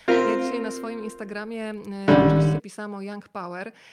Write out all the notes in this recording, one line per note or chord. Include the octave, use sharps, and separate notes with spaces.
C4 F4 A#4
A1 D3 D#3 G3 C#4